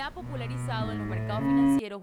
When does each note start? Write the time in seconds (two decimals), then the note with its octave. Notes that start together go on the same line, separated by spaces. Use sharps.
0.21 B2
0.80 G#2
1.09 A2
1.38 C#3